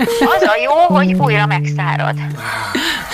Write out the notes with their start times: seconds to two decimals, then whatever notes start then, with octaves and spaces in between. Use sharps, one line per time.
0.07 A#4
0.34 D#5
0.90 F#3
1.20 D3